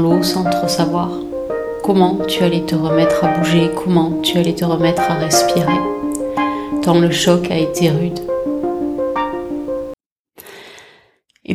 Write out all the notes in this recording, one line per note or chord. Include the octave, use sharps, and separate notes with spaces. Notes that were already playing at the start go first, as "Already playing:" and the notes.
D4 D#5
F4
D4 D5 F5
C5
D4
F4
D4
C5
A#4 D#5
A#4
D#4
D#4
A#4 D#5
A#4
D#4
D#4
A#4 D5
D5
A#4 D#5
D#4 D#5 G5
D#4 D#5
A#4
A#4
D#4
D#4
F4
G#4
F4
C5
F4 D#5 G5
G#4
D#5
F4 D5 F5
C5
D4 G#5 C6
G#4
D4
C5
D4 G#5 C6
G#4
D4
C5
F4
G#4
F4
C5
F4
G#4
F4
C5
D4
F4
D4
C5
D4 A#5 D6
F4
D4
C5